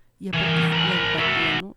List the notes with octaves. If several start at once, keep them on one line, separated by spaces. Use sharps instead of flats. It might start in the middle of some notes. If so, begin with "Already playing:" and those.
E3 A#4
A#4 B5
F#4 E5